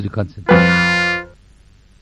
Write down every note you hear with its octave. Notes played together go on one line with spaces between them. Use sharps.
F2 F4 B4